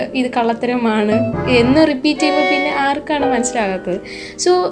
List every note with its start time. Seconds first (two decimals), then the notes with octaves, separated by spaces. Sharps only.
1.12 A2 A#3 B3 E5
1.33 F1 D3 F3 D4 E4 G#4
2.17 F#4 C#5
3.20 B4 D#5 G5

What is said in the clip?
ഇത് കള്ളത്തരമാണ് എന്ന് റിപ്പീറ്റ് ചെയ്യുമ്പോൾ പിന്നെ ആർക്കാണ് മനസ്സിലാകാത്തത്? സോ